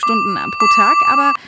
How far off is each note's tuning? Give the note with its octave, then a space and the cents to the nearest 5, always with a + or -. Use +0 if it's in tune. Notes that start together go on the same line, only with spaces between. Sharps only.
D6 +10
D6 -5